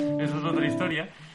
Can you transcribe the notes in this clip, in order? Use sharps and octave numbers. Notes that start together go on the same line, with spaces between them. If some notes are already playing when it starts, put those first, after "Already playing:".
Already playing: D4
D3
F3
D3
C4 E4
A#2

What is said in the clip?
eso es otra historia.